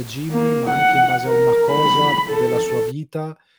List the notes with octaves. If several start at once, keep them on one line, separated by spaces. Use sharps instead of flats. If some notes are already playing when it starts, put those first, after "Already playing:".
A#3
F#5
A#4
B5
A4